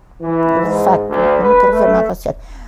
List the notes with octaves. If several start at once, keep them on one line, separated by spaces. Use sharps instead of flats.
E3
G#2
D2
B4
A3